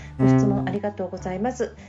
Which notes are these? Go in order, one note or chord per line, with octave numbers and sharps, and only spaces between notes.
C3